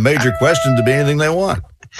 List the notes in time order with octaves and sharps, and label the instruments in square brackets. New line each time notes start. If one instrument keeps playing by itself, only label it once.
[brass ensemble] E5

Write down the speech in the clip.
major question to be anything they want